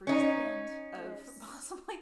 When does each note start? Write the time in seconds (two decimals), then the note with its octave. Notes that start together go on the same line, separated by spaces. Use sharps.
0.07 C#4 D#4